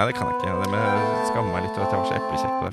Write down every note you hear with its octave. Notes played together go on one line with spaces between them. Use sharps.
B3 B4
C5
B3
F5
G5
A3 A5
A3
C4
C4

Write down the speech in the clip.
Nei, det kan jeg ikke. Det med, jeg skammer meg litt over at jeg var så eplekjekk på det.